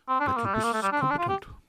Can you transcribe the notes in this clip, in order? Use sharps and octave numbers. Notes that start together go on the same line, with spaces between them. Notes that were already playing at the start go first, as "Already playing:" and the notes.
C4
D4
C4
A#3
G3
A3
A#3
A3
G3
D4
C4
D4
F4
G4